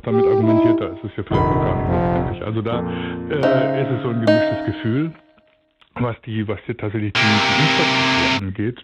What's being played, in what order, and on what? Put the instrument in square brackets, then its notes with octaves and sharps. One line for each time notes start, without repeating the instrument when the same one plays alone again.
[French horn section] G4
D#4 E4
[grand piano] F1 A#1 B5 [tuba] D#3
[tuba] F3
[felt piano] F2 A#2
[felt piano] C#3 C5 E5 [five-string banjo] D#4
[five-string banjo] D#4
[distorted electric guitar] C3 A#3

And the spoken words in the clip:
damit argumentiert, da ist es ja vielleicht auch gar nicht notwendig. Also da äh, ist es so ein gemischtes Gefühl was die, was hier tatsächlich die, die Infrastruktur angeht,